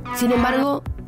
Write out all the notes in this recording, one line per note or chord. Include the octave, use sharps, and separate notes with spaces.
B3
A#3 C4